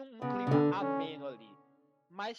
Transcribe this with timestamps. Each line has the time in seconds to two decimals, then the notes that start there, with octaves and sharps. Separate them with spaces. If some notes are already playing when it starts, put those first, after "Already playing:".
0.21 C#3 B3
0.47 C#3
0.51 D3
0.81 C#4